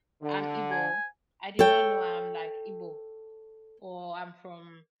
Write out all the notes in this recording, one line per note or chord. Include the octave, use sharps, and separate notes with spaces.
D3
G#5
A4 C#5 G5